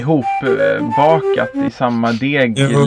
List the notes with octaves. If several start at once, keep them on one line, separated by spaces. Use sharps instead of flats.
G5
G4
C#5
D4
A5
G4
G4
C5
C#4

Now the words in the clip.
ihopbakat i samma deg jo.